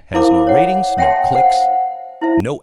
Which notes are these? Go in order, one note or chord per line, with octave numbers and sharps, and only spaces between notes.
E4 A#4 C5 F5 B5 D6
C#5 F#5
C#5 E5 F#5 G5 A5 C6
C5 F5 F#5
E4 C5 E5